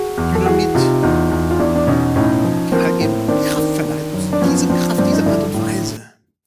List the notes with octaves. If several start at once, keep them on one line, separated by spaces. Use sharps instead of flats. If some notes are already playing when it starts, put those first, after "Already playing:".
Already playing: F#4 G#4
E2
A4
E3 F#4 G#4
C3 D#4 F4
E2 D#4 F4
E2
F4
E2 D4 E4
D4
B2 C#4 D#4
A2 C#4 D#4
F3
F3 A#3 C4
A2
D#3 C4 D4
D#3
D#3
F#2
D4
F3 B3 C#4
F3 C4 D4
G2 C4 D4
C#4 D#4
D3 D4 E4
A2